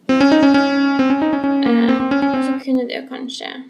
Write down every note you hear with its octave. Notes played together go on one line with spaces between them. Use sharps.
C4
C#4
D#4
C#4
C#4
C4
C#4
D#4
C#4
C#4
A#3
C4
C4
C#4
C#4
C4